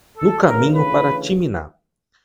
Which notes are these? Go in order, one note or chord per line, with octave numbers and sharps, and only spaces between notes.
A4
D2 C#3 E3 A#4
B4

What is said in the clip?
no caminho para Timiná.